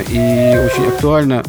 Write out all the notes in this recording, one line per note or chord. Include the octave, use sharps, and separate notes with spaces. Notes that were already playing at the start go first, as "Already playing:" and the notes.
E5
D#5
C5
F#4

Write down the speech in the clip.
и очень актуальна